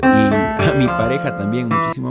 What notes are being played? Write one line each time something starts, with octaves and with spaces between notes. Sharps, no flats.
C4
A3
G3
F3
E3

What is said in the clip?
y a mi pareja también muchísimo